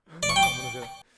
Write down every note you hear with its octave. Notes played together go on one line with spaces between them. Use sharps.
D5
C#6
G5
D6